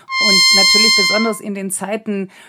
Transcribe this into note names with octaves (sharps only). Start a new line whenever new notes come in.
C6